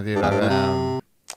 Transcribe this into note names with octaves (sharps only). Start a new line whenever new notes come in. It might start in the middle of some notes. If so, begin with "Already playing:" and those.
G2
E2
G2
A2
C3